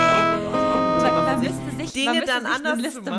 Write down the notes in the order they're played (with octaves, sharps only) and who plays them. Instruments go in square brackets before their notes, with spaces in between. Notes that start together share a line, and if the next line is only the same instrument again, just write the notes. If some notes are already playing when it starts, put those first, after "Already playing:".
Already playing: [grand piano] B2 E3 [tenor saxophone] E4
[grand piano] G#3
G#3
[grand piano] C4 [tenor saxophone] D#4
[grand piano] C4
E3
C3
C3
C3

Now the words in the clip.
gelaufen sind? Oh, ist auch ein Thema Man, man für müsste sich. sich, Dinge man müsste dann sich anders eine Liste machen.